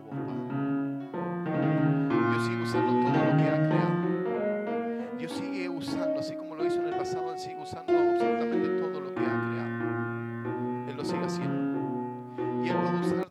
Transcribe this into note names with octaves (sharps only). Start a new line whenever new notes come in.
C#3
B2
C#3
F3
D#3
C#3
D#3
C#3
A#2
B2
C#3
D#3
C#3
D#3
F3
F#3
A#3
G#3
A#3
B3
C#4
C#4
D#4
F4
F#4
F4
A#3
F#3
A#2
A#2
B2
F#3
F3
C#3
B2
B2
F3
F#3